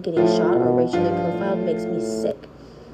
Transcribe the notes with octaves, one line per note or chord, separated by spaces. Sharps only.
A2 F3 F4
B2
G2 F3 F4
A2